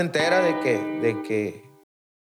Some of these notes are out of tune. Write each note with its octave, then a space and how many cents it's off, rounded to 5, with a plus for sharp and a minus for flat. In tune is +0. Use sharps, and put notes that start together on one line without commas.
D#4 +0 G4 +25 B4 +10